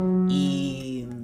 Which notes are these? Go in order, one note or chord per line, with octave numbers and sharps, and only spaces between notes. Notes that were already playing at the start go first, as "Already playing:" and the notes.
Already playing: F#3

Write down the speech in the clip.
Y,